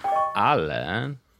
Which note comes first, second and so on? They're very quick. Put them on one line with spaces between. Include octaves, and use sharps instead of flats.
G5 D6 D#5 C#6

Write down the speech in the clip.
ale